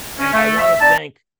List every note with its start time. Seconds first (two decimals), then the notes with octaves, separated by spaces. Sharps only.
0.19 C#4
0.33 A3
0.59 E5
0.80 C4 D#4 D5 A5